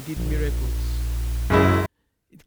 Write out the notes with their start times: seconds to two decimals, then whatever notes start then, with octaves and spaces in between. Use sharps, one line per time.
0.16 A#1
1.50 F#2 C#3 G#3 E4